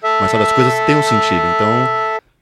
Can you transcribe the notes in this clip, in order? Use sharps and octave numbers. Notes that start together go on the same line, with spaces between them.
A4 E5